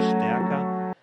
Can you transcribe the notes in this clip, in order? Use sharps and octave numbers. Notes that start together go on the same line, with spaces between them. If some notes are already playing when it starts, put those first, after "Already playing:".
Already playing: F#3 A3 C#4 F#4 A4
F#3